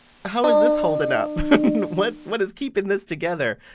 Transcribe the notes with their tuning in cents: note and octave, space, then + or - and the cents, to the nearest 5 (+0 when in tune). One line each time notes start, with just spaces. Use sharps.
D4 +45